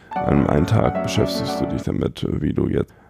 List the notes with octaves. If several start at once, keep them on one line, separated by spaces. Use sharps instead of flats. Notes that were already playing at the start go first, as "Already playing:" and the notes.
A5
F#3 D5 F#5
F#2
A3
F#2
F#5
F#3 E5
F#2 E5
D5
A3
D5 F#5
F#2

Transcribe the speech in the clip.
an einem Tag beschäftigst du dich damit, wie du jetzt